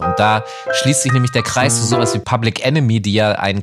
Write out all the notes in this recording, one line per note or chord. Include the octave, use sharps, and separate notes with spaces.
A#4 C5 G5 D#6
C5 E5 G6
D#6 A#6
D6
A#2
E4 F4 G4 B4 E5 F5